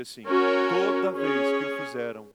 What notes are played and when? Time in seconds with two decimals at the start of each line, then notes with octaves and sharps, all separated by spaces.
0.27 C#4 F#4 A#4 C#5
1.14 C#4 G#4 C#5